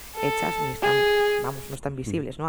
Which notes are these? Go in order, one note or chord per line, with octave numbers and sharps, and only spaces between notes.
A4
G#4